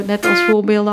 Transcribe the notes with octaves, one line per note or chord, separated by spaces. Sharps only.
F4